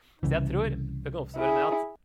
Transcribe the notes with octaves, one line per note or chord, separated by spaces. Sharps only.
C2 C#3 E3
E4 G#4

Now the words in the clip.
Så jeg tror vi kan observere ned at